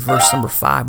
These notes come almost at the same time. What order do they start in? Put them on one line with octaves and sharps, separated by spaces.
F5 D#5 E6 G5 A#5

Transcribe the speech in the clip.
verse number five?